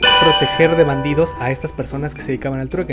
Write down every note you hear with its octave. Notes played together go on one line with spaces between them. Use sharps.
B4 D5 G5 B5